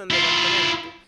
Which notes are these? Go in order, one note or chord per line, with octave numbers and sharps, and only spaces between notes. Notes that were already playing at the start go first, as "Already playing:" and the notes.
E4 F4